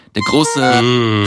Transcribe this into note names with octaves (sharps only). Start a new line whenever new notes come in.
C6
A#4
F#5